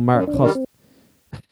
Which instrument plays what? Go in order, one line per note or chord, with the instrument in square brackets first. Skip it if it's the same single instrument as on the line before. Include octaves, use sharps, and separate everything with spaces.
[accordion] F#2 [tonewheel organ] C#4
[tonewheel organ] D4
C#4
[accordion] D#3 G3 [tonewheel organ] D4
[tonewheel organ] C4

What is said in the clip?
Maar gast,